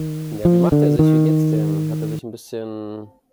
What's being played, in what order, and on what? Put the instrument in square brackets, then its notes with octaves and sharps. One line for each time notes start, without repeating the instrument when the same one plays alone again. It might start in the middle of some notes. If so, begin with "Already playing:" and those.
Already playing: [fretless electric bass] D#3
F3
D3
D#3